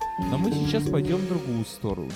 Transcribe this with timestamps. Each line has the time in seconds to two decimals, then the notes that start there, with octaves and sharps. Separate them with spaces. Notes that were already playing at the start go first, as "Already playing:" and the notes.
Already playing: A5
0.18 F#2
0.52 D3
0.86 F#3